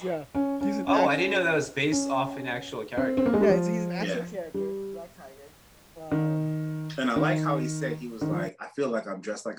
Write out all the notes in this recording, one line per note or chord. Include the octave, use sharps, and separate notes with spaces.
C#4
C#4
C#4
C#4
C4
C4
A#3
G#3
G3
F3
G3
D#3
D#3
D#3
F3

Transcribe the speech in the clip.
yeah. He's an Oh, I didn't know that was based off an actual character. Yeah, it's, he's an actual Yeah. character, Black Tiger. Um, And I like how he said he was like, I feel like I'm dressed like